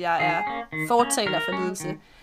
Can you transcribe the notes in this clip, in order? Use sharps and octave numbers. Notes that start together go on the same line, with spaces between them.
D#3 G#4
A#3 C#4
D#3
A#3 C#4
D#3 A#4
G#3 C#4
D#3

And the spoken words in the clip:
jeg er fortaler for lidelse.